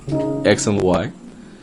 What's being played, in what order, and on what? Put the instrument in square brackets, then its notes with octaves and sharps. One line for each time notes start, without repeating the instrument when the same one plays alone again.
[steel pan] C#3 D#4